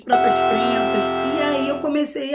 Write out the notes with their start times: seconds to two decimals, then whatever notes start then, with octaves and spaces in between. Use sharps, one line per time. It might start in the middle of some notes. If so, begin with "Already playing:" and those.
0.13 F2 C3 E5 F#5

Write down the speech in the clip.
próprias crenças. E aí eu comecei